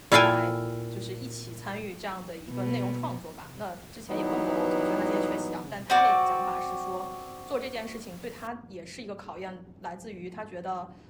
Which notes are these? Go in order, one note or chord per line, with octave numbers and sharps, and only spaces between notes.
A#2 E4 A4 F5 G5 G#5
B2
E3 F#3 G3 B3 D#4
C4 F#4 D5